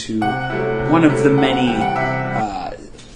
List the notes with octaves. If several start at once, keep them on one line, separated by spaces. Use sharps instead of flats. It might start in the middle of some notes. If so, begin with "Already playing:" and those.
C3 F#5
F#3 A3 E4
C3
F#3 A3 E4
C3 F#5
F#5
E3 G3 G5
F#5
C3 E5
G3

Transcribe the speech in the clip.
to one of the many uh,